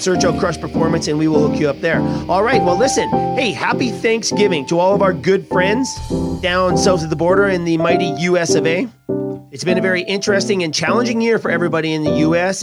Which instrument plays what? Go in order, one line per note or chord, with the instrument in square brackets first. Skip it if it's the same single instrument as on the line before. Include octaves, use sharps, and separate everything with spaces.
[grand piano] F2 D3 A3 C4 F5
F2 D3 A3 C4
F2 D3 A3 C4
F2 D3 A3 C4
C3 F3 C4 G5
G5
G5
A5
C3 F3 C4 G5
C3 F3 C4
C3 F3 C4 A5
F2 E3 G3 C4
F2 E3 G3 C4 A5
F2 E3 G3 C4
F2 E3 G3 C4 G5
C3 G3 D4
E5
C3 G3 D4 F5
C3 G3 D4
C3 G3 D4
B2 A3 C4 E5
B2 A3 C4
B2 A3 C4 D5
B2 A3 C4
E2 C3 F3 B3 D5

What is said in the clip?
Search out Crush Performance and we will hook you up there. All right, well, listen. Hey, happy Thanksgiving to all of our good friends down south of the border in the mighty US of A. It's been a very interesting and challenging year for everybody in the US.